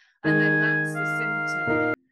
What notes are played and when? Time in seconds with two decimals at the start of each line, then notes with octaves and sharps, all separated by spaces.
0.24 D#3 G#3 D#4 A#4 G#5
0.96 F5
1.67 A#2 A#3 D#4 A#4